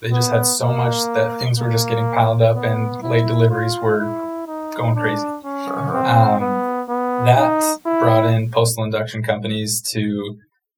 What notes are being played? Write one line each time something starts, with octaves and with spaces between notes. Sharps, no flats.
B3
A#3
A#3
B3
E4
F4
E4
D#4
D4
C#4
C4
B3
B3
D#4
E4